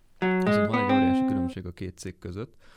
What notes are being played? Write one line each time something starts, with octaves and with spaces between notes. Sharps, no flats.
F#3
G#3
B3
C4